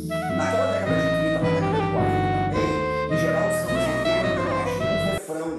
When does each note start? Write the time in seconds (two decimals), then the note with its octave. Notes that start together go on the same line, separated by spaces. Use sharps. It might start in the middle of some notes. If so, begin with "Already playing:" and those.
Already playing: E2 D#3 F#3 A3 D#4
0.10 E5
0.22 F#5
0.29 G2 F#3 C4 E5
0.85 A1 A2 F#3 C4 D#5
1.42 A1 G2 D#3 B4
1.61 G4
1.73 A4
1.80 G4
1.98 G1 G2 E3 A3 D#4 F#4
2.54 D#2 D#3 A3 D#4 C5
3.11 E2 B2 G3 D#4 D#5
3.67 B1 B2 A3 C4 D#5
3.77 E5
3.86 D#5
4.05 E5
4.23 A1 G2 E3 B3 E4 D#5
4.37 C5
4.47 D#5
4.51 C5
4.65 B4
4.80 G1 F#2 E3 A3 E5